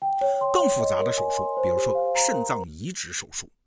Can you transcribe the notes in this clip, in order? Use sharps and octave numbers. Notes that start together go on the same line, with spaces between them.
G5
C#5
C6
C#5
D#5
A#4
G#5
C6
C5
G4
F5
A#5
A#4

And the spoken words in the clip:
更复杂的手术，比如说肾脏移植手术，